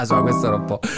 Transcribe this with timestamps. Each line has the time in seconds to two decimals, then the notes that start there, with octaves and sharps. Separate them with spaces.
0.10 E3 G3 C4 D#4 C#6
0.29 C#6
0.47 D6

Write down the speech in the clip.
Insomma, questo era un po'.